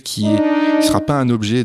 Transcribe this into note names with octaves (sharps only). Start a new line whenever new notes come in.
D4 D#4